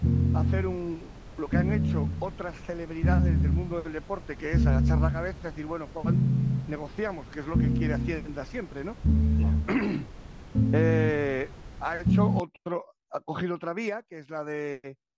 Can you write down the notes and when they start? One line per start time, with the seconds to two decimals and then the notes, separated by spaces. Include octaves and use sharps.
0.02 F2 C3 F3 A#3
1.53 F2 D#3 A3 C#4
3.03 D#2 C#3 F#3 C4
4.53 C#2 C#3 F3 A#3
6.04 C3 D#3 F#3 A3
7.54 C2 C3 F3 A#3
9.04 D#2 D#3 A3 C#4
10.55 A2 A3 C4
12.05 A#2 F#3 A3 C#4